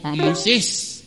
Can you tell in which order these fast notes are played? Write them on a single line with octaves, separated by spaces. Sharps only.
F4 G4 C#5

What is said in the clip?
a Moisés